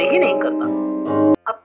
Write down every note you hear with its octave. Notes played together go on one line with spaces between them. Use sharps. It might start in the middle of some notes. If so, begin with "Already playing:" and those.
Already playing: C#3 G3 C#4 G#4
G#3 C4 D#4
C3 G3 C4
G#2 D#3 G#3 C#4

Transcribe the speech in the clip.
ही नहीं करता। अब